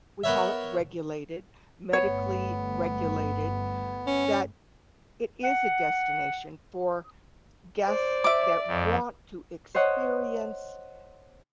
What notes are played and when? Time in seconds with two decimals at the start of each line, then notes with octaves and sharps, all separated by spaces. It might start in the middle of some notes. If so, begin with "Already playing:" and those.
0.24 B3 A#4 B4 C#5 E5
1.93 G1 A3 B3 C#5
4.07 C#4
5.44 F#5
7.87 C5 D5
8.24 E5 D6
8.68 F2
9.75 C5 C#5 D#5 F#5 C6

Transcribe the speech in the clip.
we call it regulated, medically regulated, that it is a destination for guests that want to experience,